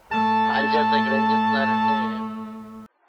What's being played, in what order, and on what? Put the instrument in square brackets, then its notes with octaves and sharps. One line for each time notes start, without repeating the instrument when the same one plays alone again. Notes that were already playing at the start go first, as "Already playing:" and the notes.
[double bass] A2 A3 [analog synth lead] A5